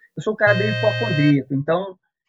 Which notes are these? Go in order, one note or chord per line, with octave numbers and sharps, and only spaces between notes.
A#2 C5 D#5